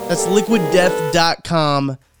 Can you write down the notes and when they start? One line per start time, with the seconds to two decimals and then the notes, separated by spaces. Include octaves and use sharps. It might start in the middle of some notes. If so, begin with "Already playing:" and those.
Already playing: B2 G3 A#3
0.15 G4 A4
0.47 E3 G3 C4 D#4 G#4 A#4
0.79 A4 B4